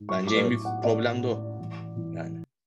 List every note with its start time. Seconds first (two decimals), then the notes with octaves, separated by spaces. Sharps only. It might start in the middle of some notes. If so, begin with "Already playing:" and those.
Already playing: G#2
0.09 F#3 C#6
0.27 D6
0.46 A2
0.65 F#5
0.84 A2 D5
1.21 A2
1.59 E3
1.96 E3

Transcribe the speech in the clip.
Bence en Evet. büyük problem de o. Yani